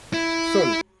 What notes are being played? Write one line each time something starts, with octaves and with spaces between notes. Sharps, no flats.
E4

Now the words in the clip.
son,